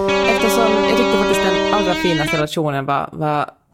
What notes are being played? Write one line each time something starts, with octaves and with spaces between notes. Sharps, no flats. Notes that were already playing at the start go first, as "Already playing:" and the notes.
Already playing: G3
C#4
C4
G3 C#4
D#4
E4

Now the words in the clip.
eftersom jag tyckte faktiskt den allra finaste relationen var, var